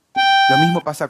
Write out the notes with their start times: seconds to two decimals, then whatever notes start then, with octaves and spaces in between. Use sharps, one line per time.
0.17 G5